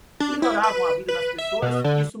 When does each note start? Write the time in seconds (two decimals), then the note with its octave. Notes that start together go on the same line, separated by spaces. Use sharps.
0.20 D4
0.42 E4
0.63 B4
1.08 B4
1.38 E5
1.62 B2
1.84 D3